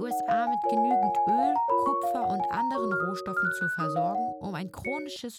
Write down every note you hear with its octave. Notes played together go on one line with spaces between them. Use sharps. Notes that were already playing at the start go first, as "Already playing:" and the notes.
Already playing: D#4 A#4 C#5
F#5
F5
G#5
F4 A#4 C#5 G#5
G#5
F#5
G#5
G#5
G#5
F5
F#5
A#5
F4 A#4 C#5 B5
C#6
F5
F#5
G#5
A#5
F#4 A#4 C#5 C#6
F6
D#6
D#6
F6
F#6
F#6
D#4 A#4 C#5 D#6
F5
F#5
F#4 C#5 C#7